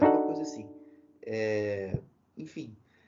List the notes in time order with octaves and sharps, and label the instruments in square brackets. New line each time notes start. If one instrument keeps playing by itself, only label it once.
[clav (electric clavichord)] D4 D#4 F#4 A4 F#5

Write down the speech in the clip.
alguma coisa assim. É, enfim.